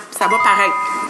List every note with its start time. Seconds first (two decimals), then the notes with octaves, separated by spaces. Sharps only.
0.21 B5
0.31 C7
0.40 D#6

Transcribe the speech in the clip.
Ça va pareil.